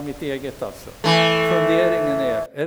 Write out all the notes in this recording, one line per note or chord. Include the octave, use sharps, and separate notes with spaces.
E3 A3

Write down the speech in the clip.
mitt eget alltså. Funderingen är, är